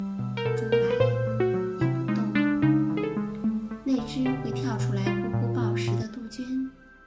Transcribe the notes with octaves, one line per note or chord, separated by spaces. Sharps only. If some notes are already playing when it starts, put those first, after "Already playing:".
Already playing: G3
B2
A#4
B2 A4
B2 A#4
B4
A#2 C5
A3
F#4
F#3
C3 E4
G#3 D#4
G#3 D4
C#3 D#4
E3
G#4
A4
G#3
A3
A3
D3
B2 G4
B2
B2
G3 F4
A#2
A#2
A#2